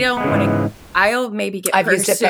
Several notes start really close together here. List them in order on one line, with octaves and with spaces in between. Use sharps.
B3 G#3 C#3 E3 G#2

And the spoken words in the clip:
don't want to. I'll maybe get I've used pursued.